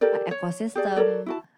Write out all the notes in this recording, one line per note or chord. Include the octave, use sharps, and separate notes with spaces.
G4 A4 A#4 D5
C#5
G4 G#4 D5 A5
A4 A#4 C#5 D5
E4 F#4 A5